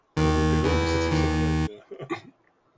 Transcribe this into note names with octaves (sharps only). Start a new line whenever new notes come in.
D#2 D#3
E2 E3
D#2 D#3